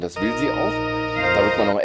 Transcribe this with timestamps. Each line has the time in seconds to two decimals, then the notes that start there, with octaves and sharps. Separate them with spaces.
0.16 A#1 D#4 A#4 D#5
1.16 F2 C5 F5 A#5